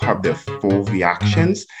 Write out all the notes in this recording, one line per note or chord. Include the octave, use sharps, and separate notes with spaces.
C#3 E3
C#3 E3
C#3
A#2
A#2
G#2
G#2
A#2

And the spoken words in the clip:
have their full reactions.